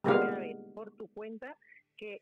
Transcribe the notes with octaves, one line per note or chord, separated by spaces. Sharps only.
G3 G#3 A#3 B3 F4 F5